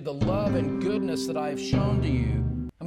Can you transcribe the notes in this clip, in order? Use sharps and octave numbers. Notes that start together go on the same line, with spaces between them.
D#1 G#2 C#3
G3 C4
D2 B2 D#3 G3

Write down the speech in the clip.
the love and goodness that I've shown to you. I'm